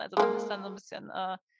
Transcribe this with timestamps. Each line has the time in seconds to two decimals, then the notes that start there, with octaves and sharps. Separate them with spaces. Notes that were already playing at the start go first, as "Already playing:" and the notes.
0.17 G#3
0.20 F3
0.22 A#3